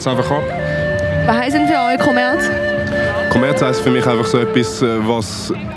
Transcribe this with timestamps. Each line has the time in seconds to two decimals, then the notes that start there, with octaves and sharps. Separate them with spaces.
0.12 C5
0.50 F5
0.59 D5
1.51 F5
1.98 D5
2.91 D5
3.15 D5
3.37 C5
3.61 A4
3.84 A4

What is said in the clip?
es einfach ab. Was heisst denn für euch Kommerz? Kommerz heisst für mich einfach so etwas, äh, was